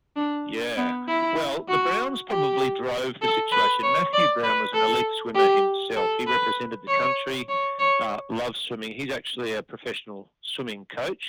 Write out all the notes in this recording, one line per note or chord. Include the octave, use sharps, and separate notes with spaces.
D4
B3
E4
F#4
G4
A4
B4
C#5
D5
B4
A4
G4
A4
B4
C#5
C#5
C#5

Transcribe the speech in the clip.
Yeah. Well, the Browns probably drove the situation. Matthew Brown was an elite swimmer himself. He represented the country, uh, loves swimming. He's actually a professional swimming coach.